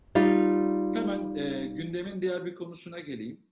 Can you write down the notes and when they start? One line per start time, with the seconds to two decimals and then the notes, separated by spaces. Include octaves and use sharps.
0.15 G3 D#4 F4